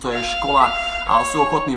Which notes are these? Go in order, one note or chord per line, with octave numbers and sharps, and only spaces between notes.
F5
F5
C#5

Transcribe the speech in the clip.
to je škola, ale sú ochotní